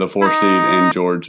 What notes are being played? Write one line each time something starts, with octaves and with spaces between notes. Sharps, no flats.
E4
D#4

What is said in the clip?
the four seed in George